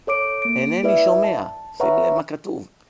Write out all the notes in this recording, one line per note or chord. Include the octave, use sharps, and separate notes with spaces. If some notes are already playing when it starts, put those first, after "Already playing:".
A4 C#5 D6 D7
A#3 D7
E4 B4 D5 E5
A5
B4 C#5 E5 F#5 A#5 C#6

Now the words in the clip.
אינני שומע, שים לב מה כתוב.